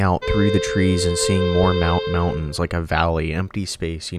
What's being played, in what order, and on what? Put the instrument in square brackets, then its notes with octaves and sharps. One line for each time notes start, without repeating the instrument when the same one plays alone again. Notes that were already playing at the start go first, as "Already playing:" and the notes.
[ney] A4 [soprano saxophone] C5